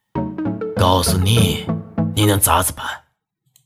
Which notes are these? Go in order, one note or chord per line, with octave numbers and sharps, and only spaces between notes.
E2 C#3 F#3 A3 D#4
D#4
A2 F#3 A3 C#4
A4
A2 F#3 A3 B4
E2 D#3 F#3 A3 A4
G#4
E2 D#3 F#3 A3 A4
G#2 E3 A3
G#2 E3 A3
G#4